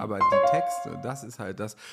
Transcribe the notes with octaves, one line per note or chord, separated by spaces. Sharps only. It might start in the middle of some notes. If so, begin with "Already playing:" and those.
C6
C#5
F5